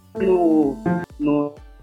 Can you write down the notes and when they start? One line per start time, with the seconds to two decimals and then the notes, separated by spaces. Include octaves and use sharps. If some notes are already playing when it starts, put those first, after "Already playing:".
0.15 A3
0.86 F3